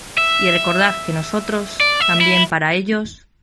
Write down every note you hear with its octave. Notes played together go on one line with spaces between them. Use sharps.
E5
D5
E5
E4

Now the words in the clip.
Y recordad que nosotros, también para ellos,